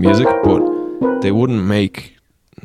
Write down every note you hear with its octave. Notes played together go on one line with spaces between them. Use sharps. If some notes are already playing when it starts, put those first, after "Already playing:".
E4 B4 C5
A#4 C5 C#5 F5 G5 A#5
D#4 F4 G#4
F4
C4 A#4 B4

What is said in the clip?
music. But they wouldn't make